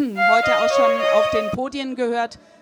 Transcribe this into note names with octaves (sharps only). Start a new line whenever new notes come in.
F5
D#5
C#5
D#5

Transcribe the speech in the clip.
heute auch schon auf den Podien gehört